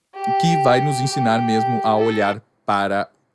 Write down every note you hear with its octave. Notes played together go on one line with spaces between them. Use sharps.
G4
G4
A4